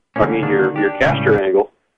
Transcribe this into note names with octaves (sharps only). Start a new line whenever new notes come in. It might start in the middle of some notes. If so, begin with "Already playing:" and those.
D3 E3 F#3 G3 A#3 C#4
D3 D#3 A#3 D4
D4 G4
C#2 A2 C#3 G3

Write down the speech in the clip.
I mean your your caster angle,